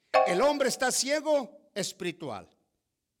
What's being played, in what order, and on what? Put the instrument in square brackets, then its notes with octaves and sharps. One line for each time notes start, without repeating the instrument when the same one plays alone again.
[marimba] C5 D#5 E5 F#5 G5 C#6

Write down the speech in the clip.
el hombre está ciego espiritual.